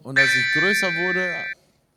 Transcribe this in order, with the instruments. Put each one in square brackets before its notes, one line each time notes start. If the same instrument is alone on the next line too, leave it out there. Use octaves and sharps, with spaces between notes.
[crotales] G6 A6 B6 C#7 D7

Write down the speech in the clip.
und als ich größer wurde,